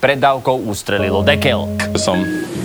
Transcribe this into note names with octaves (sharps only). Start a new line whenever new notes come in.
F#2 G#3 G#4 C#5
D#4 G#6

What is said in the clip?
preddavkov ustrelilo dekel. Som